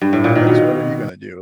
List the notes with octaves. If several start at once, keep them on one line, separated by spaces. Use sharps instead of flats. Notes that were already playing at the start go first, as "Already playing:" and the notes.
G2
A2
A#2
D#3
B2